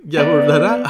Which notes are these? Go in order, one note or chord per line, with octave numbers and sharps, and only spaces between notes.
B3 D5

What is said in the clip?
gavurlara